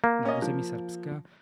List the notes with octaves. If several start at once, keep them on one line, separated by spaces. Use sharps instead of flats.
A#3
C#4 D#5
F3